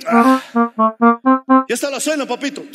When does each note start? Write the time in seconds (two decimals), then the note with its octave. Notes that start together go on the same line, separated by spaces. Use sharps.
0.11 A#3
0.24 C4
0.55 A#3
0.79 A3
1.02 A#3
1.26 C4
1.50 C4